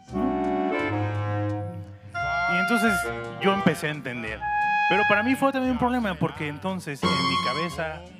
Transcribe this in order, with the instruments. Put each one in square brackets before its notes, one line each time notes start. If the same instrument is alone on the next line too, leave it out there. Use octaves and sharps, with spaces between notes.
[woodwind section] G3 A3 C#4 D4 F#4
D4 E4 F4 A4 C5 D5
G#2
[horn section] F5
A#2
G4
[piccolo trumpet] G#5
[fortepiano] F#2 F3 A#4 [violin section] C6 C#6